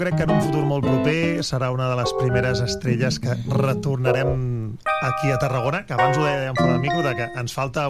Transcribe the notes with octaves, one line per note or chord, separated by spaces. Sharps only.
D#3
D#3 G#3 F#4 D#5 F#5
E4 G4
C4 A4 B4 E5
D4
G4 A4 C5 F#5 C#6
C#2 F#2 G3 G4 D#5 F#6
D3 D#3 G3 A3
A#2
A2 F3 G#3 G#4
F#4 A#4 B4 C#5 D#5 F5
D#5 G5 D6 D#6
F#4 C5 F#5 A#5 C#6
E2 F4 D5 B6
F4 A#6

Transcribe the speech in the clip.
crec que en un futur molt proper serà una de les primeres estrelles que retornarem aquí a Tarragona, que abans ho dèiem fora de micro, de que ens falta